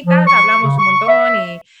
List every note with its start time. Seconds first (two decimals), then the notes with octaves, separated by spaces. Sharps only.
0.06 F3
0.27 C#6
0.63 C#3
0.79 C#6
1.08 E5